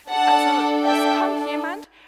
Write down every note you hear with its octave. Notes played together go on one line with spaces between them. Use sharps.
D4 A4 F#5 A5
E5 G5